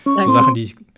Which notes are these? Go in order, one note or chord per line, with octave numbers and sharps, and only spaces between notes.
C#4 C#6
C4 C6